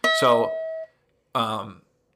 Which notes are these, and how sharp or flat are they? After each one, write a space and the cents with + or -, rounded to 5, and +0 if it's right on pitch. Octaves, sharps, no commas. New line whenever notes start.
E5 -40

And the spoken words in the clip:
So, um,